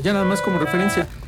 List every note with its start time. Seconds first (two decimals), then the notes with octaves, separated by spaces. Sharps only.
0.12 C5
0.20 B4 D5
0.64 E4 F#5
0.80 G5